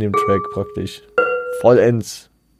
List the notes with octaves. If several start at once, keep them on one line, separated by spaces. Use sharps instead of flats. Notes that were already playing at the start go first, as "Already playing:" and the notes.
G#4
B4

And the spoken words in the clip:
dem Track praktisch vollends